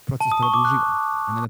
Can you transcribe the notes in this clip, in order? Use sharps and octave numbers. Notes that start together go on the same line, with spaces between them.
A5
D#6
C#6
D6
F#6